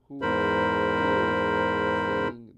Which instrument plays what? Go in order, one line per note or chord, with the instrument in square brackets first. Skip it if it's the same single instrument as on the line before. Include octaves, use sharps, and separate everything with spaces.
[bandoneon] E2 G#2 A#4 C5 B5